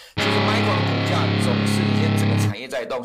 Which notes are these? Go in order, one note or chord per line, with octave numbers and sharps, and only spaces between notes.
G#2 C#3